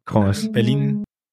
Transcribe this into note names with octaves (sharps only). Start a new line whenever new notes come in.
G#3
A3
G#3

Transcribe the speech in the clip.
Komisch. Äh, Berlin,